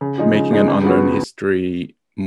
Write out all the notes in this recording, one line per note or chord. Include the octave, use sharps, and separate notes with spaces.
C#3
F3 G#3 D#4
C#3
F3 G#3 D#4
C#2
C#3 F3 B3 F#4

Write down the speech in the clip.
making an unknown history